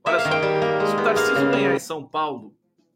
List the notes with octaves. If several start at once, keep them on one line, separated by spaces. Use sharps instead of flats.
A#3 E5
F5
D#3
G5
G3
A#3
G#3
B3
A#3 F5
C#3
G3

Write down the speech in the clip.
Olha só, se o Tarciso ganhar em São Paulo,